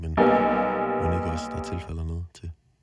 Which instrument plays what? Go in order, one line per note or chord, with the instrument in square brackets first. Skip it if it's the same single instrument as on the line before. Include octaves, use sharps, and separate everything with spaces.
[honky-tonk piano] B1 G3 A#3 B3 G#5